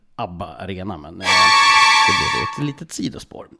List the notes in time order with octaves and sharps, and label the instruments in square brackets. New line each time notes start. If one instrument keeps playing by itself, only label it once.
[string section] A5 A#5 C#6 D6 G#6 B6